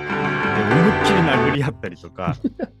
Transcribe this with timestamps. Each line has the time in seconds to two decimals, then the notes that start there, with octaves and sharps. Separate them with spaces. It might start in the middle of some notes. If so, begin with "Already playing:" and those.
Already playing: D2
0.10 D3 G3
0.24 D2
0.40 D3 G3
0.55 D2
0.71 D3 B3 D4 G4
0.86 D2
1.01 D3 B3 D4 G4
1.17 E2
1.33 B2 A3